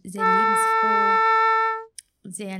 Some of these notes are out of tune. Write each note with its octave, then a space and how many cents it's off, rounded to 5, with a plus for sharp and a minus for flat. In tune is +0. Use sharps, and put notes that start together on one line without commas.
A4 +25